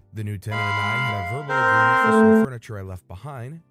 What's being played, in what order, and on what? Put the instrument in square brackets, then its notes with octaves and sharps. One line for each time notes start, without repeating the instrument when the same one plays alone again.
[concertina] G#3 F5 B5
C4 A#4 C5
[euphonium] A3